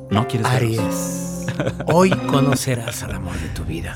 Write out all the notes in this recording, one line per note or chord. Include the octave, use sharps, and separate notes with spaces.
G4 F5
F3 C#4 C5
B2 C4 D#6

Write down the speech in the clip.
No quieres verlos. Aries, hoy conocerás al amor de tu vida.